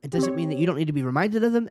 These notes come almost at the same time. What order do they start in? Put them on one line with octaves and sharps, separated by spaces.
G4 C4 C#5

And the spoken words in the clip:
It doesn't mean that you don't need to be reminded of them.